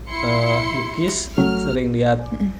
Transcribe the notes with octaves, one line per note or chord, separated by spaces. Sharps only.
E4 C6 C#7
F#3 A3 F6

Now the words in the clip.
eh, lukis sering lihat